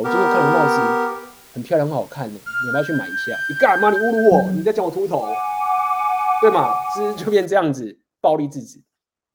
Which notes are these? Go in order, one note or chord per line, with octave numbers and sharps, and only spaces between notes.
B3 G4 A#4
F6
G6
F#3
F#5 G#5 D6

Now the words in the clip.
我最近看了个帽子，很漂亮，很好看呢，你要不要去买一下？你干嘛？你侮辱我？你在讲我秃头，对吗？是就变这样子，暴力制止。